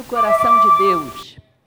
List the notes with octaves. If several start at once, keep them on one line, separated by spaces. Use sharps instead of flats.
D6
E5
D6